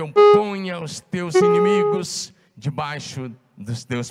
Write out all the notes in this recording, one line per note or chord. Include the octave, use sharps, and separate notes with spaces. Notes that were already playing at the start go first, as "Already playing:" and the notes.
G#4
F#4
G#4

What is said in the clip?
eu ponha os teus inimigos debaixo dos teus